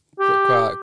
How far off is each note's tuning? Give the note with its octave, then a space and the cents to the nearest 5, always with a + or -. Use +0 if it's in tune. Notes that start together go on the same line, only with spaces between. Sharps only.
G4 +5